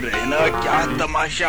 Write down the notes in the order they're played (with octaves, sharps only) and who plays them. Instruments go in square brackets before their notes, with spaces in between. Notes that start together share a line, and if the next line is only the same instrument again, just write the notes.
[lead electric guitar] F4 [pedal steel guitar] F#5 F#6
[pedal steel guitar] A4
[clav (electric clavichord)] G#1 C#3 A#4
A#2 F#3
[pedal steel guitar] D3 D4 G4 [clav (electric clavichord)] A#3 C4 D#4
[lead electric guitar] B2